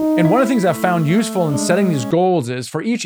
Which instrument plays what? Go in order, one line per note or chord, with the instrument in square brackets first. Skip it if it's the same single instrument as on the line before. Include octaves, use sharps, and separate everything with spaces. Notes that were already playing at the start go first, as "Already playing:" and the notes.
Already playing: [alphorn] D#4
[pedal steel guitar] E4
A3
A3
[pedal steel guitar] G#3 [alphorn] D4
[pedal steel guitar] C#4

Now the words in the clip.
And one of the things I've found useful in setting these goals is for each